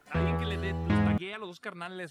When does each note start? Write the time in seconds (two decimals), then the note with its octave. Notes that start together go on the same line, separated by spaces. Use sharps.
0.14 E2 E3
0.90 G#2 G#3